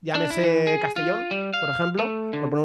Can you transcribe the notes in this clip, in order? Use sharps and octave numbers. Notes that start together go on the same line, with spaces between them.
D4
E4
E3
G#4
F4
G3
F5
A3
D3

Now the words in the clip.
llámese Castellón, por ejemplo, por poner